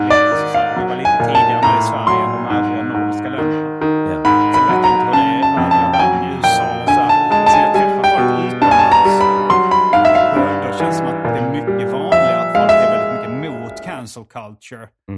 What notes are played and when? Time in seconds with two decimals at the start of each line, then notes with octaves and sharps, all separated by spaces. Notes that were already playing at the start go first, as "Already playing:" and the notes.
Already playing: G#2
0.10 D5
0.32 D#3
0.54 F5
0.77 F#3
1.05 G#5
1.20 A#2
1.35 A5
1.63 A2 A#5
2.07 F#3 C6
2.50 G#2
2.94 G#2
3.38 D#3
3.81 D#3
4.25 G#2 B5
4.54 B5
4.69 F#3
4.84 A#5
5.13 C#3 A5
5.42 A5
5.57 F2
5.71 A5
5.94 G5
5.99 F#3 G#5
6.44 A#2 G5
6.87 D3 G#5
7.09 A5
7.30 G#3 A5
7.46 A5
7.53 G#5
7.74 G3 G#5
8.04 G5
8.18 B2
8.61 G2 A5
8.71 G#5
8.79 A5
8.92 A#5
9.05 G3
9.21 B5
9.50 F#3 C6
9.71 B5
9.93 G#2 F5
10.05 E5
10.15 F5
10.36 G2
10.80 E3
11.25 A#2
11.67 G3
12.11 F3 E5
12.55 G#3 F5
12.69 E5